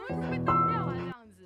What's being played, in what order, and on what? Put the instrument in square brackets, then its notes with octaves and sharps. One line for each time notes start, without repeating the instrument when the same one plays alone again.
[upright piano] E2
B2
E2 C6 E6
B2
F2